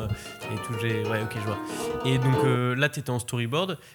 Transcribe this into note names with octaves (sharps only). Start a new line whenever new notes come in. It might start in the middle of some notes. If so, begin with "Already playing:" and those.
Already playing: A#2 G#3
F5
F5
B2 F#3 D#5
D5
A#4
A#4
B2 F#3 G#4
F#4
F4
F4
D#4
B2 G#3 B3
A#3
B3
A#3
B3
D4
D3 F3 G#3 D#4